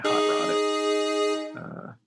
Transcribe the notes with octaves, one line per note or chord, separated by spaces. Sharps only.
D#4 G#4